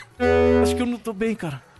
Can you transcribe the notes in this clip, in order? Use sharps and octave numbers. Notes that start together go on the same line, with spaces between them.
E2 B3